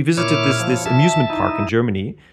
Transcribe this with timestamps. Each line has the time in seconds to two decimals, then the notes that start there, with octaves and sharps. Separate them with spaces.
0.17 A#2 E4 C#5 D6 F6
0.60 F3
0.86 E5 A5
1.30 D#4 E4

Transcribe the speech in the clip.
visited this this amusement park in Germany,